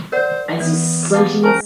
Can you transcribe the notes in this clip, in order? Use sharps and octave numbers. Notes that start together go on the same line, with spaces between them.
A#4 C5 D5 F#5
E3 B3
B3 G4 F5 A5 D6 A6
C#4 A#4 C5 G#5 A5 C#6 F6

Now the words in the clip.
Also soll ich ihn jetzt